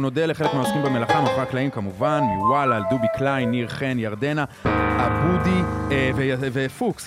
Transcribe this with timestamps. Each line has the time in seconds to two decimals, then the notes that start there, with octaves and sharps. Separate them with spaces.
0.44 E3 A3
0.64 C#4
0.85 G#3
1.09 G4 G#4 B4 G#5
1.26 C4 C5
2.01 D#5
2.21 A5
2.43 C6
2.65 E6
2.79 E5
3.22 C#5
3.40 B4
4.65 D#2 G#2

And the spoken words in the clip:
נודה לחלק מהעוסקים במלאכה, מאחורי הקלעים כמובן, מוואלה, על דובי קליין, ניר חן, ירדנה. אבודי אה, ו- ופוקס